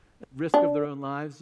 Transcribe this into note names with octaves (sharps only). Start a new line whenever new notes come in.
D4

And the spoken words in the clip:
at risk of their own lives?